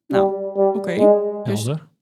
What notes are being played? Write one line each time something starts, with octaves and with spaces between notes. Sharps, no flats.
G3
G3
G#3